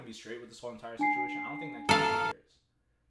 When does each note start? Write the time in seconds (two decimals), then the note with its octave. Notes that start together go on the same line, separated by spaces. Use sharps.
0.99 D4 G#5 C7
1.89 A4 F5 A5 A#5 F6